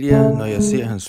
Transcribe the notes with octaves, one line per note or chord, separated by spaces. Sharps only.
C#3 A3
G#3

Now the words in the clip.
jeg, når jeg ser hans